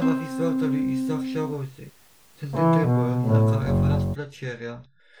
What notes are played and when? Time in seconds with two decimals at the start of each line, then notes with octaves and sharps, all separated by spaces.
0.01 C4
2.54 E3
2.86 B2
3.25 A2
3.63 F#1